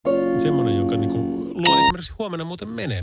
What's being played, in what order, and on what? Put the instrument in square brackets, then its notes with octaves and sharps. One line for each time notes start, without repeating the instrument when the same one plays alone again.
[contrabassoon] F#1 [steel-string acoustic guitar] F4 C#5
[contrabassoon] C#2 [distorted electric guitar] A#5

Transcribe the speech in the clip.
semmoinen, jonka niinku luo esimerkiksi huomenna muuten menee.